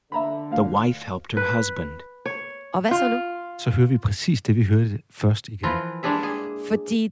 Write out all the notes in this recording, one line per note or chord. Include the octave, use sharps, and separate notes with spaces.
D3 E5 A#5 B5
D2 F5
B4
C#5
F4
E3 F3 E4 F4 A#4 B4
G3 G#3 A#3 D4 G#4 E5
G#4